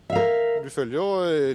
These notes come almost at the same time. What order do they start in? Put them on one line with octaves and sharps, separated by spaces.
E5 F5 A#4